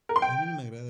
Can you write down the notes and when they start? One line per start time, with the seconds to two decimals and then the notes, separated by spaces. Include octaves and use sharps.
0.09 A#4
0.16 C6
0.22 G5